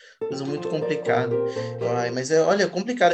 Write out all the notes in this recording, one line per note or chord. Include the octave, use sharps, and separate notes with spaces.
A4
F3 G4
F4
F3
A4 C5
F3 A#4 D5
A#2 G4 A#4
C4 G4 A#4
A#2 A4 C5
F3 G4 A#4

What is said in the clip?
coisa muito complicada. Ai, mas é, olha, é complicado.